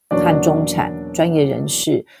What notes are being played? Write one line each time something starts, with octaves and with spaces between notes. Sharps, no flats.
E2 B2 F#3 A#3 C#4 D4 D5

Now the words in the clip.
和中产专业人士